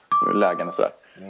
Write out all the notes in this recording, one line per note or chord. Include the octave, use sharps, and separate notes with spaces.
D6